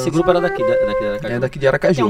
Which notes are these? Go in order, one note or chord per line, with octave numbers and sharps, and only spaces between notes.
F#4
G4
C5